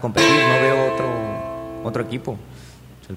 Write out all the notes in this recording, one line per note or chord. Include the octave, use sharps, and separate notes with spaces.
A3 C4 E4